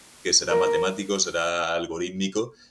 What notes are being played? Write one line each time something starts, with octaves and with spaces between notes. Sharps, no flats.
A#4